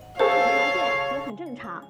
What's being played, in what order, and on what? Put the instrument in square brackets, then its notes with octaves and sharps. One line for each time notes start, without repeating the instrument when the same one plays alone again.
[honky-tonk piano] G#4 A4 [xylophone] C5 [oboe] C#5 [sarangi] F5